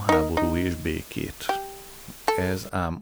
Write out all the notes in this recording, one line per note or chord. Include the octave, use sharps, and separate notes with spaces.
D#4 A#4
D#4
G4
A4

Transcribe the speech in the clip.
háború és békét. Ez ám